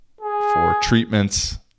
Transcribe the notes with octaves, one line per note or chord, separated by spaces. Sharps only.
G#4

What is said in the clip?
for treatments